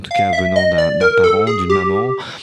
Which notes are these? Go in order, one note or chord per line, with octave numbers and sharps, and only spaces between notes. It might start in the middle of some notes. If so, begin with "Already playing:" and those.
F5
E5
D#5
D5
A#4
A4
G#4
G4